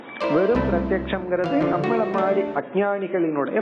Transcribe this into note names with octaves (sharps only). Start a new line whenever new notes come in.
E4 A#4 C5 D5
C2 A3 E4
E3 F5
D3 F3
F#4
A3 D4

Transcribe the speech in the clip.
வெறும் பிரத்யக்ஷம்ங்கிறது நம்மள மாதிரி அஜானிகளினுடைய